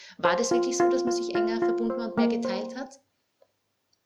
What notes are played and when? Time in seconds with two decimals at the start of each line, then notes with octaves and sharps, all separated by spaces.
0.25 C5
0.51 F4
0.80 F4
1.07 F4
1.35 F4
1.62 F4
1.90 C5
2.18 A#3
2.45 C5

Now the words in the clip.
War das wirklich so, dass man sich enger verbunden und mehr geteilt hat?